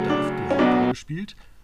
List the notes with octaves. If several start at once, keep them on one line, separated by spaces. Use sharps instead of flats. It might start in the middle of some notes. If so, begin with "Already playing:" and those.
Already playing: D2 C#3 F#3 A3
D4
C#4
B1 B2 F#3 B3 D4